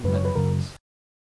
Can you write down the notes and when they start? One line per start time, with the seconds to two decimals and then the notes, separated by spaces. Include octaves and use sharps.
0.04 F#2 C#3 F#3 B4
0.15 C#5
0.25 B4
0.35 F#2 C#3 F#3 A#4